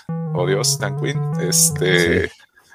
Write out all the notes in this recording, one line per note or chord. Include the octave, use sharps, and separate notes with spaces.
E3
D#3
C#3
D3
C#3
C#3
D3
D3
E3
D3
D#3
E3